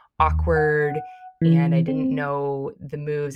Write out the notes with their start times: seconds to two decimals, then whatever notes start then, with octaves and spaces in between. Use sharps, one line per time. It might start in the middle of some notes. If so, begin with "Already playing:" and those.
0.20 D#2
0.56 F#5
1.42 E3
1.88 C4